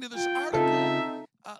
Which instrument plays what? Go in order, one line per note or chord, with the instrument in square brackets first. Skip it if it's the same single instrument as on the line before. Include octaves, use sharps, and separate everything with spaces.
[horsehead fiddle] F4 [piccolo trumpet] G5
[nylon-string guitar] C#3 F4 [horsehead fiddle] C4 D#4 [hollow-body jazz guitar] A4 [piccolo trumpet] E5